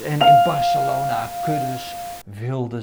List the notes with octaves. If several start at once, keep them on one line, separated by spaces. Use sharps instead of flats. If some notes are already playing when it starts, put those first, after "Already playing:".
F5 F7